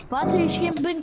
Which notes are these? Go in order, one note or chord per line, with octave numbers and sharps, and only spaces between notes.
F#1 F#2 E3 G3 F#5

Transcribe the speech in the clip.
Warte, ich bin